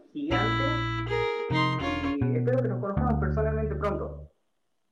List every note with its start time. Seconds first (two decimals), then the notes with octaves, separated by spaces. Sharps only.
0.30 A#1 A#2 C#4 E4
1.08 G#4 A#4
1.50 C3 F3 D#4 C6
1.80 E1 C#4 F4 C#5
2.22 B2
2.97 D2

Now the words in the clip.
gigante y espero que nos conozcamos personalmente pronto.